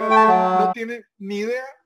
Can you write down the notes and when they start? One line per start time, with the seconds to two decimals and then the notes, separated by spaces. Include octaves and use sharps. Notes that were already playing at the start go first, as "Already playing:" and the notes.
Already playing: A3
0.11 G5
0.16 A5
0.28 F#3